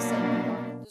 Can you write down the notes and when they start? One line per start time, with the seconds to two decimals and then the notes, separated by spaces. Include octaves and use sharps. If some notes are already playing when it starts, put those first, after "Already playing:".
Already playing: B2 F#3 A#3 D4